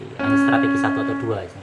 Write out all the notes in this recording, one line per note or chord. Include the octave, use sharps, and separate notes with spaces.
C#4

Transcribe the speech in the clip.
hanya strategi satu atau dua aja.